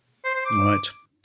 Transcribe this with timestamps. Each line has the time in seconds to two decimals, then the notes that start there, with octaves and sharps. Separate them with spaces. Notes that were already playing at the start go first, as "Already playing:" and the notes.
0.24 C5
0.35 C5
0.45 D6